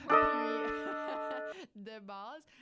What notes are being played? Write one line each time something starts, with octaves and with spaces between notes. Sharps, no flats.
D4 A4 D#5